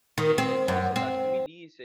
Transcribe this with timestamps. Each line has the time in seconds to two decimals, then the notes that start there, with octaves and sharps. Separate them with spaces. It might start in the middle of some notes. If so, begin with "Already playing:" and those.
0.18 D#3
0.38 C4
0.68 F#2
0.96 C4